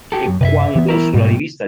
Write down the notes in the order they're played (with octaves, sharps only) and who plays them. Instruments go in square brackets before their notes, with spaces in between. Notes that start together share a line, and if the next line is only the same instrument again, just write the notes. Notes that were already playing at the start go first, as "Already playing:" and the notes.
[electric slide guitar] F#4 G4 A4
F#2
[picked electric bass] F#2 C3 [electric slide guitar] B4 D#5 E5
[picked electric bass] E3 B3
[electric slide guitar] E4 A#4
[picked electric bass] G#2 [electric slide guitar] B2 G3 A3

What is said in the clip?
e quando sulla rivista